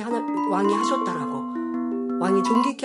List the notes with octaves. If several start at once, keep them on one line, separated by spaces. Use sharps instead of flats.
D4 A#5
D4
B5
A4
E4 C6
C#6
B3 C6
A4
B3
B3
E4
B3
G4
B3
B3 C#6
B3 B5
C6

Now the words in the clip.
하나, 왕이 하셨다라고 왕이 존귀케